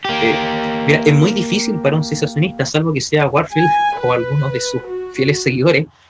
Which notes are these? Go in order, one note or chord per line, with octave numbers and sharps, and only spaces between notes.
A#3 G4
G#5
B4
F#4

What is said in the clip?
Eh, Mira, es muy difícil para un cesacionista, salvo que sea Warfield o algunos de sus fieles seguidores,